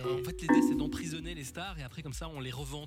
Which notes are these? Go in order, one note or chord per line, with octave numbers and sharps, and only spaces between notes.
F#4
B3 C4 D4 D#4 F4 B4